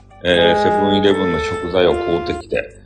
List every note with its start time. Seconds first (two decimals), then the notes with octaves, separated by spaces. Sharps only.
0.34 G#3
1.09 A4
1.83 F4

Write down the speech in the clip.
え、セブンイレブンの食材を買うてきて、